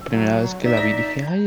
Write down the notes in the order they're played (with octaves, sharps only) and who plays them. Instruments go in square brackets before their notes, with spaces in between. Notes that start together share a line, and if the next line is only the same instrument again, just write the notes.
[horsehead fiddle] F#3
[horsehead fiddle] D#4 E5 [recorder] D5